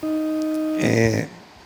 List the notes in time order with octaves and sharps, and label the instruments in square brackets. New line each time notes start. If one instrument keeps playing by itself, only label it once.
[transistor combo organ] D#4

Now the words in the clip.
é,